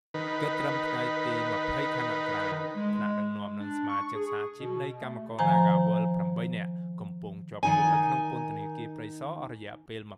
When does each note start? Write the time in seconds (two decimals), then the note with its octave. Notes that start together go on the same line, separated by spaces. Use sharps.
0.14 D#3 B4
2.75 G#3
3.59 D4
3.89 C#6
4.13 G#4
4.58 B2
4.99 A3
5.39 D#3 F3 C5 G#5 A#5
7.63 D#3 D#4 G#5